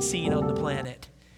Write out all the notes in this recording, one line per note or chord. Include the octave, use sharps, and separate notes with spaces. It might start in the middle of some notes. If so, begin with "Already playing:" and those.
Already playing: D2 C3 G3 A#3 G4
D2 C3 G3 A#3 A4
A4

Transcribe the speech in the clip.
seen on the planet.